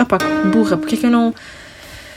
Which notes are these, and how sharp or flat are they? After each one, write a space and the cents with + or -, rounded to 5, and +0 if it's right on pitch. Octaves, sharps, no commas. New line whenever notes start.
D#4 -10